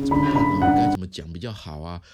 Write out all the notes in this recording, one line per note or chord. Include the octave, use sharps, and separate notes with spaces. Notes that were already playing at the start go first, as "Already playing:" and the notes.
Already playing: C#3
D3 B5
G2 B5
G2 F#5